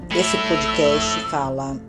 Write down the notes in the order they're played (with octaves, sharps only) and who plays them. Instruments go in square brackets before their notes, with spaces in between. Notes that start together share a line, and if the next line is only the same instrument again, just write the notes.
[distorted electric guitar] A2 E4 [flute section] E6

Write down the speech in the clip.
esse podcast fala